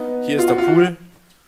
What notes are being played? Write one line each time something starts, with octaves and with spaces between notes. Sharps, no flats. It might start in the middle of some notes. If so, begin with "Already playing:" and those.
Already playing: B3 D#4
F4
F#4
F4
F#4